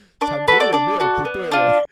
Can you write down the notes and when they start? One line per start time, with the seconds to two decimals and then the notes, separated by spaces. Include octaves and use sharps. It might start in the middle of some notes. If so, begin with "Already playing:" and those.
0.21 D4 D5 D6
0.48 F#4 A4 B4 B5
0.60 D5 D6
0.73 D4 D5 D6
1.00 F#4 A4
1.25 B3
1.51 D4 F4